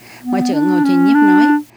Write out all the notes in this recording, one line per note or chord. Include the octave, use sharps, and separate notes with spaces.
B3
D4
C#4
D4